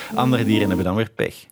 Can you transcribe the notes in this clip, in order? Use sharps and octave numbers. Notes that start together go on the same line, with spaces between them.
A3
C4
D#4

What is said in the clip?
Andere dieren hebben dan weer pech.